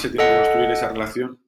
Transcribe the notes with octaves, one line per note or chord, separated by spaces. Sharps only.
A4 D#5 F#5